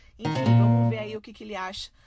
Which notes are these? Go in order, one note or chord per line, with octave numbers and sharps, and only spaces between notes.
D#3
C3
A#2